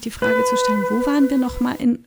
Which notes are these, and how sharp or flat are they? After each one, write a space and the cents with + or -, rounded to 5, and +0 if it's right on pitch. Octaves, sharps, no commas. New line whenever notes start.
B4 +25